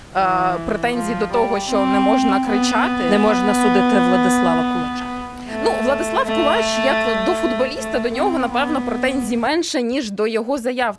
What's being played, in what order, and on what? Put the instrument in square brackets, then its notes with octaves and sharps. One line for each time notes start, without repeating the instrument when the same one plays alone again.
[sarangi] E3
F3
G3
C4
B3
A3
A3
A3
C4
B3